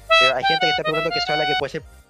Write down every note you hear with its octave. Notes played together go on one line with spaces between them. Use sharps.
E5
G5
F#5
D#5
E5
F5
F#5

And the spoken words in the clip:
Pero hay gente que está especulando que eso es la que puede ser